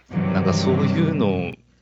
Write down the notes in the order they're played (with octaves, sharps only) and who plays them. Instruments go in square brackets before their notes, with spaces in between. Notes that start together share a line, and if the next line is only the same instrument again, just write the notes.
[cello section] G2 C3 D#3 E3 F#3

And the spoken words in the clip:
なんかそういうのを